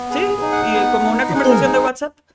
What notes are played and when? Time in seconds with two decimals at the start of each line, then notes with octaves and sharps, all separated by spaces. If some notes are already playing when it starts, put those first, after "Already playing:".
Already playing: B3
0.10 G#4 B4
0.41 D#4
0.52 F#5
0.73 B3
1.04 D#4
1.35 G#4 F#5
1.50 A#4
1.67 D#4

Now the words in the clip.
Sí, y como una Y conversación pum. de WhatsApp.